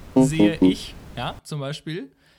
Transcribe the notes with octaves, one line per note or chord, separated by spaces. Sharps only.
C3
G#2
F#2